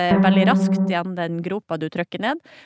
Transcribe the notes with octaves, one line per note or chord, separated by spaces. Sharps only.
F#3 G3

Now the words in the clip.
veldig raskt igjen, den gropa du trykker ned,